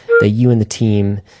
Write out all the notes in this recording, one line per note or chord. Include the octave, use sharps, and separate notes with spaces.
A#4